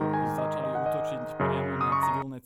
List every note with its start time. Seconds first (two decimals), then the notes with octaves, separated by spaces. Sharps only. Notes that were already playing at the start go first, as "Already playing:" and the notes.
Already playing: G#2 D#3 A#5
0.14 G#5
0.38 D#5
0.64 D#5
0.75 F#5
0.86 D#5
1.40 F#2 C#3
1.81 D#6
1.92 C#6
2.03 A#5